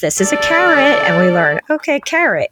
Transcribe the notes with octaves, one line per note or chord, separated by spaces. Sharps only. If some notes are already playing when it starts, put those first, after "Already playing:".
A4 D5